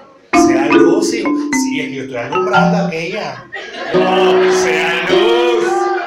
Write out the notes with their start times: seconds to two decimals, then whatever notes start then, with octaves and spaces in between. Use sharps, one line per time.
0.33 B3 D4 E4 F4 F5
0.70 C#4 E4 F4 G#4 A4
1.25 D4
1.53 C4
2.32 F#4 A5
2.53 F3 F#5 G5 A5 F6
3.94 F#3 B3 D#4
4.52 G#5
5.09 F4 F#4 D#5 A#5